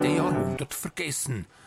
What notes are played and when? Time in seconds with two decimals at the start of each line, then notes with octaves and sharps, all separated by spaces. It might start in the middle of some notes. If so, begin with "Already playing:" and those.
Already playing: D#2 D3 F#3 B3 D4 G5
0.34 C3